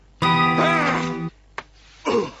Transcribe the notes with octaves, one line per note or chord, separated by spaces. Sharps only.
E3 B3 G4 B4 D#6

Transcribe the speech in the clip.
Ah!